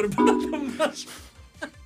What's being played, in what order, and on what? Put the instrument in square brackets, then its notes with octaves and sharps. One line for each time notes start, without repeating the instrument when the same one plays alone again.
[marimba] B3 D4 D#4 F#4 G#4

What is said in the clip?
ρε πάνω το μας.